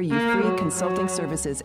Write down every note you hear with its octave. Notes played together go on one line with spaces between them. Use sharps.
A#3
F#3
F#3